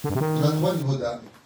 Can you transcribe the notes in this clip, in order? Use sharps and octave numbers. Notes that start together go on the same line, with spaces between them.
D3
G2
C3
D#3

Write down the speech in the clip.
On a trois niveaux d'âme.